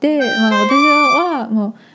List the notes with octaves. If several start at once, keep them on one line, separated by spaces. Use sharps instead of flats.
G5
C5
D6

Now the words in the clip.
で、まあ、私はもう